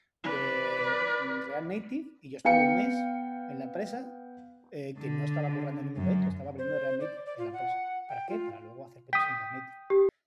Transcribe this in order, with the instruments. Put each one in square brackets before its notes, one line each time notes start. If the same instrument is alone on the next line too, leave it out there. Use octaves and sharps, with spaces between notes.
[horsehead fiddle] B4 D5
[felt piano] B3 F5 G5 C#7
[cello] D3
F#2
[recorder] C5
D5
D5
F4
F#5
G5
F4
[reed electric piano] G5 D#6 [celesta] B6
[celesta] G4